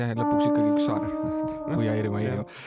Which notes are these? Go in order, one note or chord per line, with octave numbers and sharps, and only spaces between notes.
D4
D#4
D4
F3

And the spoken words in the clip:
jah, lõpuks ikkagi üks saar Põhja-Iirimaa, Iirimaa.